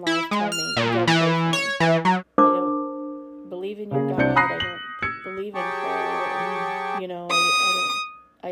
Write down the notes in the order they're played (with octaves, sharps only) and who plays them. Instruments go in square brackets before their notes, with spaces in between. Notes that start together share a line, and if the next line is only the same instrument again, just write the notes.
[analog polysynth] E4
G#3
F6
A#2
E3
C#5
E3
F#3
[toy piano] D4 A#4 C5 A5 D6
[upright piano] C#3 A#3 G#4
C2 C4 D4 D5 G6 C#7
A#5 B5 D#6 F#6 A#6 C7
F#7
E6 G#6 C#7
[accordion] F#3 G4 G#4 G5 A5 C#6
[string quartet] D#6